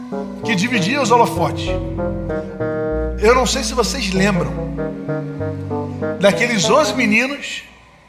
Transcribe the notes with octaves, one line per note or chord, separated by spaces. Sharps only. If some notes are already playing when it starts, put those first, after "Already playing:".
Already playing: B3
C#3 G3
A#2 D3
D#3 E4
D#3
F#2 F3
G1 F#3
F3 G3
D#3 F#3
A#2 D#3
A#1
A#1
A3
F#3
D#3 E3
F3
C#4
E3
D#3 G3
D3 D#3
G2 D#3
D3 B3
D#3 G#3
D#3 E3
F#2 A3
G#3
C4